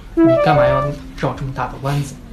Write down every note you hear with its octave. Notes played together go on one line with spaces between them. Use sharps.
E4
E5
D5
F#5
D5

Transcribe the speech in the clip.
你干嘛要绕这么大的弯子？